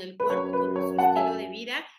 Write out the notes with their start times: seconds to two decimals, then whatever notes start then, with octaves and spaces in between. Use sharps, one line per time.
0.20 B4
0.30 F#2 C#5
0.53 B4
0.76 C#5
0.98 F#5 A5
1.15 E5 G#5